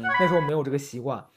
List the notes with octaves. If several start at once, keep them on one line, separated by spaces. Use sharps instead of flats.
F#5
C#5
B5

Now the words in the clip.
那时候没有这个习惯，